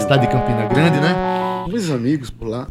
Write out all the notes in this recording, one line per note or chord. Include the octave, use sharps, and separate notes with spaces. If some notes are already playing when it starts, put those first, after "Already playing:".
Already playing: D5 F#5
G#3 F#5
F#3 G#5
A5
B5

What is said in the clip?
cidade de Campina Grande, né? Muitos amigos por lá.